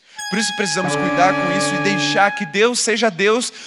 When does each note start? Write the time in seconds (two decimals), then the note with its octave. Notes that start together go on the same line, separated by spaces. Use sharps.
0.18 G#5 G#6
0.84 D3 C#4 D5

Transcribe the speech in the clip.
Por isso precisamos cuidar com isso e deixar que Deus seja Deus